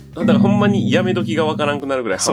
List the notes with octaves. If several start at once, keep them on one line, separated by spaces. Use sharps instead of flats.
A2 C3 G3 G#3 A#3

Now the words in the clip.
だからほんまにやめ時がわからんくなるぐらいハ。